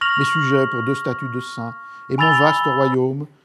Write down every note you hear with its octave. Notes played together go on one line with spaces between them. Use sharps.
C#6 F6 A#6 F7 F#7
G#5 B5 E6 A6 F7 G7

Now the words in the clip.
mes sujets pour deux statues de saints, et mon vaste royaume